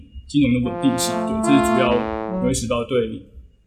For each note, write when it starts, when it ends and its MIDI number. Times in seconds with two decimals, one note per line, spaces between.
0.64 1.27 53
0.99 2.07 57
1.44 1.85 65
1.89 2.38 45
2.27 2.48 54